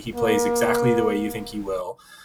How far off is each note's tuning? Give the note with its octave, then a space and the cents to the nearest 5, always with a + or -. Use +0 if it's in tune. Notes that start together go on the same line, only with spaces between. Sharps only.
A#3 +35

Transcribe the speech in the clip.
He plays exactly the way you think he will,